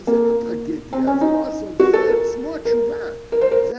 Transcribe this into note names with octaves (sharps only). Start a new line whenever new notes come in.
A#3
C4
C#4
D#4
F#4
A4
A#4
A#4
A#4
C5
A#4